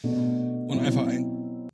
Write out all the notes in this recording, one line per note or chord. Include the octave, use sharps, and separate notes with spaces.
B2 A3 D4
B2 F#3 C4 E4